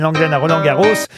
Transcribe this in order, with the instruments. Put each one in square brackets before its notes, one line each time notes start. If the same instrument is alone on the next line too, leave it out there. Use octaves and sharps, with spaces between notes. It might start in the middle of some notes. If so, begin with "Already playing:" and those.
[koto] C4 D#5 G5
G3
D#4 D#5 G5